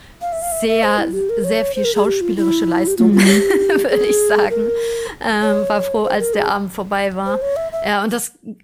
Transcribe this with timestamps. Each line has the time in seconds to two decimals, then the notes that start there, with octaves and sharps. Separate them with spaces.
0.22 F5
0.32 E5
0.42 F5
0.52 E5
0.68 E5
0.83 C5
0.98 E4
1.13 G4
1.29 A#4
1.44 C#5
1.75 C5
1.84 A#4
1.95 G#4
2.05 G4
2.21 F4
2.37 E4
2.87 G4
2.97 F4
3.13 F4
3.24 F4
3.28 G4
3.90 G#4
4.50 A#4
5.42 C#5
6.04 C5
6.19 A#4
6.33 G#4
7.26 C5
7.42 C#5
7.56 E5
7.72 E5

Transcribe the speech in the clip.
sehr, sehr viel schauspielerische Leistung, mhm. würde ich sagen. Ähm, war froh, als der Abend vorbei war. Ja, und das